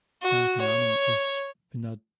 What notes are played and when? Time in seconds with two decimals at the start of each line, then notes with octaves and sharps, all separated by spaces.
0.22 F#4
0.61 C#5